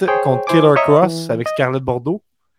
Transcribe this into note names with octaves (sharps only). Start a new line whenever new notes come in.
G#4 C5 C#5 G5
E4 C5 G#5 D6
C#5 D#5 E5 A#5 C#6 D#6
E3
D#5